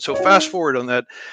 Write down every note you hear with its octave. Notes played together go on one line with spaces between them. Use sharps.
D#5
C#5
F#4
D#4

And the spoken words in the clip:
So fast forward on that,